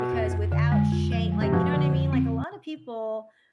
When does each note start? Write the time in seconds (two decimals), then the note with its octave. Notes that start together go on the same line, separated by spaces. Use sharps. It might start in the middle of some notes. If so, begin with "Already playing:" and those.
Already playing: B2
0.12 F2
0.32 F2
0.52 D3
0.72 G#3
0.92 F2
1.12 F3
1.32 G#3
1.41 C3
1.52 B2 F3
1.73 D3
1.93 F2
2.13 C4